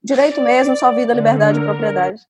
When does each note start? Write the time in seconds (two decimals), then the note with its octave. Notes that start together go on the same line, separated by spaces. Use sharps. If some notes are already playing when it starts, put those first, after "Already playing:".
0.25 D5
1.13 D3
1.46 A#4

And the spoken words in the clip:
Direito mesmo, só vida, liberdade e propriedade.